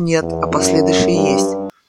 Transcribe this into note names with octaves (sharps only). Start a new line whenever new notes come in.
E2
F#2
G2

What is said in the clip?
нет, а последующие есть.